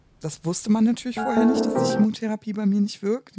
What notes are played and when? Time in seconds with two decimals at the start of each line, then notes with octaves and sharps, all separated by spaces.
1.17 A3 F#5 G#5 F6
1.37 A3 E4
1.54 A3 A#3 C4 D4
1.75 C3 E3 B3 C4 G4 A#4
1.90 G5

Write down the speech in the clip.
das wusste man natürlich vorher nicht, dass die Chemotherapie bei mir nicht wirkt.